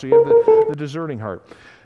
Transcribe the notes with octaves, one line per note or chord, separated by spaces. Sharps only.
A#4
A#4
A4